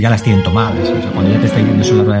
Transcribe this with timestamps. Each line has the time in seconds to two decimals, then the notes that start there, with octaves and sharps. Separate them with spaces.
0.16 A#4 G#5 C6 F6 G#6
0.66 A#3 B3 E4 F4 B4 C5
1.07 F3 G3 B3 C#4 C#5 D5
1.65 C#3 B3 F#4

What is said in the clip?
ya las tienen tomadas. O sea, cuando ya te está diciendo eso en la rueda